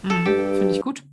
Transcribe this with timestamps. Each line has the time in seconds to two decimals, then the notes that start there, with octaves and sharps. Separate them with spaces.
0.10 A4
0.26 G2 G4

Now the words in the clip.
Mhm, Finde ich gut.